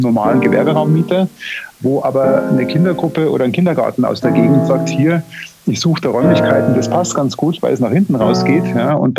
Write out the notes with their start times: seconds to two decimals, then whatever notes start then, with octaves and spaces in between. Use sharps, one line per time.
0.25 D3 G3 A#3
2.24 F3 G#3 C4
4.22 C3 E3 A3 C#4
6.21 A2 F3 A#3 D#4
8.21 B2 F#3 A3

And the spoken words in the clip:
normalen Gewerberaummieter, wo aber eine Kindergruppe oder ein Kindergarten aus der Gegend sagt, hier, ich suche da Räumlichkeiten, das passt ganz gut, weil es nach hinten rausgeht, ja, und